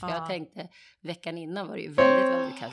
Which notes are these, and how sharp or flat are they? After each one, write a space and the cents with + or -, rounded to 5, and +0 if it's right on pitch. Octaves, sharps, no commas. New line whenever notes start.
C4 +0 C#5 +0